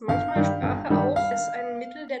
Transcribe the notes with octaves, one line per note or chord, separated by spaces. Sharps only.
G1 F5
G2 D#3 G3
G1
G2 D#3 G3
F5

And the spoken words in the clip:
manchmal Sprache auch als ein Mittel der